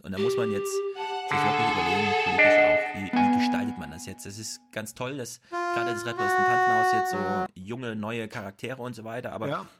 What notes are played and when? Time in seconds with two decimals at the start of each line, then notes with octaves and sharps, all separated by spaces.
0.17 G4
0.97 F#5 A5
1.31 D3 G#4 A4 F#5
2.38 D4 D#5
3.13 B3 G#5
5.52 F4
6.17 F#4
7.12 F#3